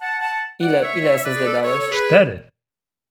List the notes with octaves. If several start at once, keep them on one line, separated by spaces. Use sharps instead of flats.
F#5 A5
F#5 A5
D5 F#5
C#5 E5
E5
B4 D5
G#4
A4
B4
A4 C#5
C#5
G#4 B4